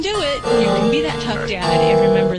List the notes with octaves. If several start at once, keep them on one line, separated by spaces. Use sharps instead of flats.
F4 D#5
D3 F3 A#3 C4 D4
D#2 F3 G3 G#3
A#3
D3 A#3
D#3 E3 A#3 E4 F4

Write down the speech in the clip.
do it. You can be that tough dad, and remember